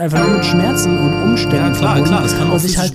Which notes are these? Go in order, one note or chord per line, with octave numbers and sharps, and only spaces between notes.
G#1 D3 F3 F6 D7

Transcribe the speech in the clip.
einfach nur mit Schmerzen und Umständen Ja, klar, verbunden. klar, das kann auch physische halt,